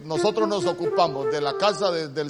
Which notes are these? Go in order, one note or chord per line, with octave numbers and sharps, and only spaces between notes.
F4
E4
F4
A4
G4
A4
A4
G4